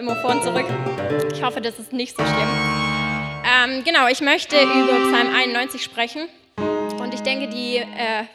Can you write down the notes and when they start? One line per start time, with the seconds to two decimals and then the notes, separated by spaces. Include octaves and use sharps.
0.09 E5
0.29 A#4
0.43 F3
0.56 F#4
0.69 C3
0.86 G4
0.98 G2
1.10 D3
2.19 D2 D#3 D4 C#6
4.50 C4 G4
6.58 G#3 D#4